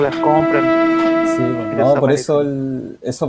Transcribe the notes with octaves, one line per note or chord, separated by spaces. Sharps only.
E4 E5